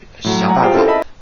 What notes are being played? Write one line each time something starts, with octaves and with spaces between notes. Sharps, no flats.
A2 F#3
D5 F#5 G#5 A#5
F4 G4 G#4 C5 F5 G5
C4 C#4 E4 A4 A#4
D#5 E5 A5 B5